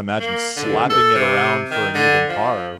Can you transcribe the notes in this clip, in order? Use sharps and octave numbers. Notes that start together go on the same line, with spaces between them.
A#3
D3
A4
C3
D#3
D3
F3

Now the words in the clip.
imagine slapping it around for an even par.